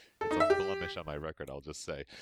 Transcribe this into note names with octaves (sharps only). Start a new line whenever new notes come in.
A4
D#4
E5
G4